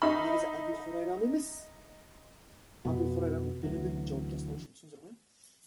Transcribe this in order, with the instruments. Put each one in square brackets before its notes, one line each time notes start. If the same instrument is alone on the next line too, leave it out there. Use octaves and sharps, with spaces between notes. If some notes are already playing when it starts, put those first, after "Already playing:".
[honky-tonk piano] D#4 E5 B5
[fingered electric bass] F2 B2 B3
D2 E3 F#3